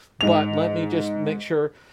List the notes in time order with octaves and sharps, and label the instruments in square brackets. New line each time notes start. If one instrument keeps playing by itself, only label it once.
[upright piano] G#2 F7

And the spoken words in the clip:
but let me just make sure